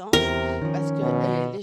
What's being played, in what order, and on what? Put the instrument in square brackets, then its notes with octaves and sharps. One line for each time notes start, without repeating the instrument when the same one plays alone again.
[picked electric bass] E2 [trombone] C3 [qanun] A#4
[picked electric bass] D#3 F3 [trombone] C#4
[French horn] B2